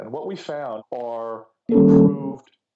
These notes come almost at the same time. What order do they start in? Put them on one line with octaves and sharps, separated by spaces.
A#3 A4 C#4 G3 D#3